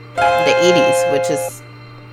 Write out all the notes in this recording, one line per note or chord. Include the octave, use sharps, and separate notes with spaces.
C5 F5 G#5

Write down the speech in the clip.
the 80s, which is,